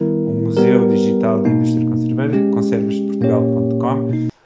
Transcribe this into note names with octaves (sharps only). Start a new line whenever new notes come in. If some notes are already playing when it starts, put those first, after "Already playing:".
Already playing: D#3 G3 B3 E4 A#4
G3 B3 G4 A#4
B2 A#3 D#4
G#3 C#4 G4
A#2 A#3 C#4 G4 C#5
B2 A#3 D#4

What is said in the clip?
um museu digital da indústria conserveira, conservasdeportugal.com,